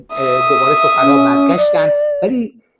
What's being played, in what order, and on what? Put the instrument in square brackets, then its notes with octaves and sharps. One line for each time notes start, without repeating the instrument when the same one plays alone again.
[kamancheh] E5 D#6
[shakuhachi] C#4
D5